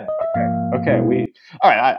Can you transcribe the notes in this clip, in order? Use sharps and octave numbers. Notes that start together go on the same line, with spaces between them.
D#5
E5
G#2 F3 A#3 F5
B2 G#3 B3 E4